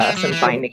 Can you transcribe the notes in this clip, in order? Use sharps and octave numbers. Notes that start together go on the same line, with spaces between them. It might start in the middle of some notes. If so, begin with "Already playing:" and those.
G#3
F#3
E3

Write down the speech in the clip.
us and finding